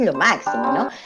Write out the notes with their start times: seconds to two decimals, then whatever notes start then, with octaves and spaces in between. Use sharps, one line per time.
0.14 C5
0.46 G3 D4 G4
0.64 C4 C#4